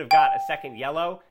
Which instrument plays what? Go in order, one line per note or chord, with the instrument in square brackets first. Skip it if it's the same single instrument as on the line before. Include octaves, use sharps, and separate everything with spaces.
[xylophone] G5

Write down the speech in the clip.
have got a second yellow.